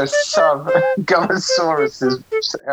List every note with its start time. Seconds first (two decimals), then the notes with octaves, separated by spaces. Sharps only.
0.12 D5
0.33 D#5
0.39 D5
0.68 C5
1.49 C5
1.77 A4
2.04 G4
2.32 A4